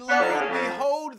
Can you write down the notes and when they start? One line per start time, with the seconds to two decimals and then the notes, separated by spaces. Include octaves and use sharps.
0.08 B3
0.18 F2
0.28 D3
0.38 C#3
0.48 F2